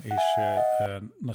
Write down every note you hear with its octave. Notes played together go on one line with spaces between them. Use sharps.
F#5
E5 G#5
D#5 F#5